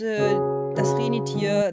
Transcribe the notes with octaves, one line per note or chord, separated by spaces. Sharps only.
C#3 F#3 C#4 G#4 B4
C#3 F#3 C#4 G#4 B4
D#3 G#3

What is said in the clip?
äh, das Renitier